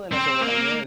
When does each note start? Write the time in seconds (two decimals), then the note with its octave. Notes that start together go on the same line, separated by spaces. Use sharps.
0.12 C4
0.42 A#3